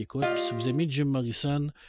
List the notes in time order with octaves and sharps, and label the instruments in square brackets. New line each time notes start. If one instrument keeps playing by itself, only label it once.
[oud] F4 [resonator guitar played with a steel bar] G4 D#5 F5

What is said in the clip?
Écoute, puis si vous aimez Jim Morrison,